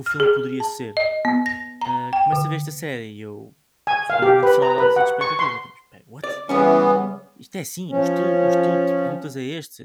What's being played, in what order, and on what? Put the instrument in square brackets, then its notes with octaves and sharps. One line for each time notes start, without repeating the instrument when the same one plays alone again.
[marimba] F6
G#4
A5
D#5
B3
A#6
A#5
G5
D3
[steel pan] G#5
F5
G4
B4
A#5
B4
F#5
C#6
C6
[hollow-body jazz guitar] D5
[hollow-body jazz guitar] C#3 G3 C#4 [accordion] E3 B3
[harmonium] F3 C#4